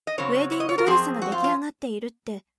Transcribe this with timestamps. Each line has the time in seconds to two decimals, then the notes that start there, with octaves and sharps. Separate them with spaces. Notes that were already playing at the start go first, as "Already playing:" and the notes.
0.07 D#5
0.18 C#3 F#3 C4 C#5
0.52 C#5
0.60 D#5
0.69 C#5
0.78 A#4
0.86 F#2 F3 C4 G#4
1.22 F#4
1.32 F4
1.44 F4